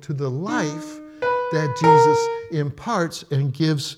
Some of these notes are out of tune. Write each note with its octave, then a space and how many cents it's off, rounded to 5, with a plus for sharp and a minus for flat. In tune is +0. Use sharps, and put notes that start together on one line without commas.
D#4 -35
B4 -5
A#4 -15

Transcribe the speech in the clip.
to the life that Jesus imparts and gives